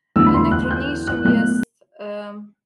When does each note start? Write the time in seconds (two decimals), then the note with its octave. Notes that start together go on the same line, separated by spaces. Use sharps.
0.16 E2 D3 F#3 A3 E6
0.26 B5
0.34 C6
0.51 F#6
0.71 G6
1.07 F#6
1.25 B2 F#3 A3 F#6